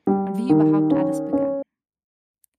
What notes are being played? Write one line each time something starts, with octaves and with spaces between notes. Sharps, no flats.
G3
D#3
C#4
C#4